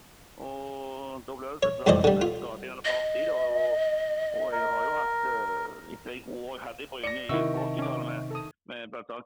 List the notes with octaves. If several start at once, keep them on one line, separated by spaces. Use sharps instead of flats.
C#5
C2 F2 E3 C5 D5 D#5
D3 G3
F4
D#5
A#4
D5 A#6 C#7
C3 D#3 E4 D#5 E5 F#5 C#6 E6
A5
C#4 D6
A4 A5 D#6